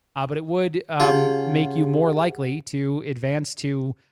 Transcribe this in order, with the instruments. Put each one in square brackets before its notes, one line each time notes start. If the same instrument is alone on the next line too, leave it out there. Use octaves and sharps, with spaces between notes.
[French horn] C#3 [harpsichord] F4 [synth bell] G4 G#4 F#5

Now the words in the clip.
uh, but it would um, make you more likely to advance to